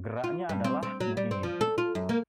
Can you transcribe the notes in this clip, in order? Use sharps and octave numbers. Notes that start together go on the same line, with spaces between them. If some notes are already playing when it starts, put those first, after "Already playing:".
F4
G2
C4
C4
F#3
G3
C4
F3
A4
F4
F#2
A#3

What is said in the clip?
Geraknya adalah mu'id.